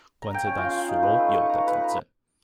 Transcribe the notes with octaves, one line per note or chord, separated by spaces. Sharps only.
A#5
G5
C#4
F4
F5
D#4
B4
A3
C#6
A#5
B4
A#5